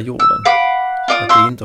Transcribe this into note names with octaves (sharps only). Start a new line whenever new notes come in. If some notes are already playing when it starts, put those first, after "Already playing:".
E6
F5 F#5 B5 D6
F4 D5 D#6
F5 C6 E6